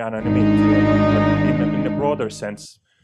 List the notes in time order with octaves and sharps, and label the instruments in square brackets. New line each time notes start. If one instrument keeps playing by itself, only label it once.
[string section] G#1 [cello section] G#3 D4 D#4